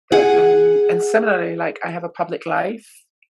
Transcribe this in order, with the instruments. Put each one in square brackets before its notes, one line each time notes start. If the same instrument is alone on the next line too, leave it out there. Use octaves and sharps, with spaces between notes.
[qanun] G#4 F#5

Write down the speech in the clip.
That um and similarly, like I have a public life.